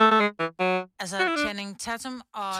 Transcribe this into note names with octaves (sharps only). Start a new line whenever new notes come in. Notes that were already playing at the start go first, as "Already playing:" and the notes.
A3
A3
G#3
E3
F#3
F#4
E4
D4